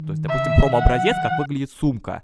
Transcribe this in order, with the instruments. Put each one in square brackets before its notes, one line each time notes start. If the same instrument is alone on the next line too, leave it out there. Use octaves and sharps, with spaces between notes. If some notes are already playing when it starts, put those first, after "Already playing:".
Already playing: [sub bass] D#3
[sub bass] C#3 [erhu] E5
[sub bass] D#3
[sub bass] D#3 [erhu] F#5
[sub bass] E3
F#3
E3
E3